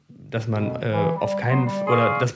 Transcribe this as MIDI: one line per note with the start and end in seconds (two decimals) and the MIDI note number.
0.54 0.78 41
0.54 0.78 47
0.92 1.16 52
1.16 1.39 55
1.50 1.61 54
1.50 1.61 59
1.50 1.61 84
1.65 1.85 55
1.87 2.20 68
1.87 2.20 74
1.87 2.20 77
1.87 2.20 84
1.87 2.20 85
1.87 2.20 87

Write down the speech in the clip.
dass man äh, auf keinen oder dass